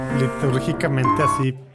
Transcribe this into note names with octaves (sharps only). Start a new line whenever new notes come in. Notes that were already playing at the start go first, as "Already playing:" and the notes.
Already playing: C3
A#3
C2
C2
G2 C6
C#6